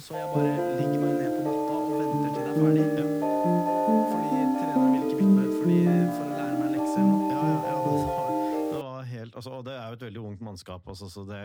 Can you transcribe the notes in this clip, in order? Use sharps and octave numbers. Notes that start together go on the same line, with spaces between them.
C5 F5 A5
D3 A#3
F4 C5 F5
D3 A#3
F4 C5 F5
D#4
A4 D5 A5
D#4
A4 D5 A5
D3 A3
D4 G4 A#4 D5
D#3 A3
D4 G4 A#4 D5
D4
G4 C5 D#5 A5
F3 D4
G4 C5 D#5 A5
A3 D4
G4 D5 F5 A5
C4 D4
G4 D5 F5 A5
A#3 C4
D#4 A4
G3 A#3
D#4 A4
F3 A#3
D4 G4 D5 F5
A#3
D4 G4 D5 F5
D#4
G4 D5 A5
G3 D#4
G4 D5 A5
D#3 G4
C5 F5 A5
D3 G4
C5 F5 A5
D#4
G4 A#4 D5